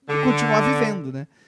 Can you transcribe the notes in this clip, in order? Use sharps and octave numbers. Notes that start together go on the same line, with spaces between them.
D3